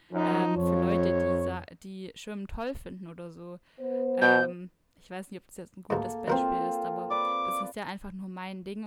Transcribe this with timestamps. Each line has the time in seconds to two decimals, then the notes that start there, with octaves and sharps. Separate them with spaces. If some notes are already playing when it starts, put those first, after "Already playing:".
0.12 F#2 F3 D#4
0.57 F2 C#5
3.80 B3 C5
4.21 B2 G6
5.90 D2 G#2 A#3 A4
6.28 D2 C4 F4 A#4 C5
7.10 B4 D5 D6